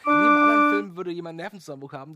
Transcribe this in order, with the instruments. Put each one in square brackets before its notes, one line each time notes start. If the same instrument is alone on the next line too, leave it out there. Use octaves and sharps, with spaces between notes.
[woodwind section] D4 D6